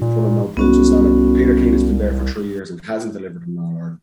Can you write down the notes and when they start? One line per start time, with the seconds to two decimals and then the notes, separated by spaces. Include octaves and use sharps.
0.01 A#2
0.57 C2 B3 C#4 F#4